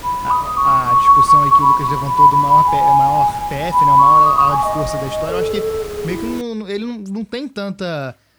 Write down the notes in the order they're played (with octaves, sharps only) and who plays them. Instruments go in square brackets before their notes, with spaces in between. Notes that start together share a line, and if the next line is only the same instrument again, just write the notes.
[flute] B5
D#6
C#6
B5
G#5
B5
C#6
D#6
C#6
G#5
D#5
D#5
D#5
A4
G#4
A4
G#4
E4